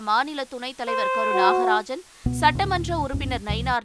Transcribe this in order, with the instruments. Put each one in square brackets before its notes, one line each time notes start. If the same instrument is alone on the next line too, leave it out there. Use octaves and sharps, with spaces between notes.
[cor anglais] C5
[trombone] F#4
[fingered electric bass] C#2 B2 B3
C#2 A2 D3
A1 F2 G#2 C#4
C#2 C3 F3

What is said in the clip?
மாநில துணைத் தலைவர் கரு நாகராஜன் சட்டமன்ற உறுப்பினர் நயினார்